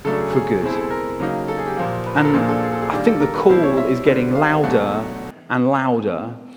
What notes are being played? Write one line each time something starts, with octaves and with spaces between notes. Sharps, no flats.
C#3 F#3 A3 D4 A4
G#4
G#4
B2 G#3 C4 E4 G#4
A4
A#4
C#3 F#3 A#3 D#4
A4
G#4
G4
A#2 F3 A#3
B4
A#4
A4
A#2 F3 A#3 D4 G#4
A4
G#4
A4
G#4
D#3 G3 A#3 D4 G4
A4
A#4
B4
B2 G3 C4 E4 C5
C#5
E5
D3 G3 C4
F5
B2 F#3 A3 D4 F#5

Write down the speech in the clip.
for good. And I think the call is getting louder and louder